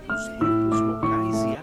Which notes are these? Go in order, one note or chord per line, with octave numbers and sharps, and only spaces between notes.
A3 F6
A2 E6
A3 D6
A2 C#6
A3